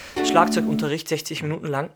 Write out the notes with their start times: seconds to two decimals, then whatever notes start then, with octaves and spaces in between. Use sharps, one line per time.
0.16 A3 D4 F#4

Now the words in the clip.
Schlagzeugunterricht 60 Minuten lang.